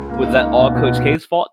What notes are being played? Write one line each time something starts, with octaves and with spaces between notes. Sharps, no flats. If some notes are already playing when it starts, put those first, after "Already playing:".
Already playing: C#2
A#3
D#4
A#3
B2
B2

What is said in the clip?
was that all coach k's fault?